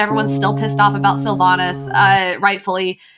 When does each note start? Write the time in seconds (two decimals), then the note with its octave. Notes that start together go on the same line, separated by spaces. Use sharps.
0.10 C#3
1.86 C3